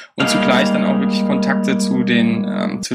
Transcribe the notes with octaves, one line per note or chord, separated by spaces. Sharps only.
G3 G#3 A#3 D#4 F5